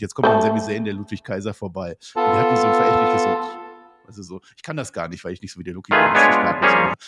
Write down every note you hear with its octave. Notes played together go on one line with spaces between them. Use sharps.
A3 C5 A5
B3 F4 A4 A5
D#3 A3 F4 G#4 B4
G#3 B3 D4 F4 C#5 G#5
F3 G3 A#3 C#4 G#4 C#5